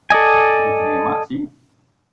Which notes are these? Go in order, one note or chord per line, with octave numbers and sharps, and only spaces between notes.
A4 D5 D#5 G#5